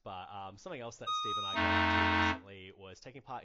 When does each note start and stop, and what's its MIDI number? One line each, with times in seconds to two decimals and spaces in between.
1.06 1.54 87
1.55 2.31 41
1.55 2.31 57
1.55 2.31 63